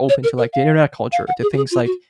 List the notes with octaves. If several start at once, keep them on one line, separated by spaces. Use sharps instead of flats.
C#5
A#4
A#4
F5
F5
F#5
G#4
F#4
G#4
F4
F#4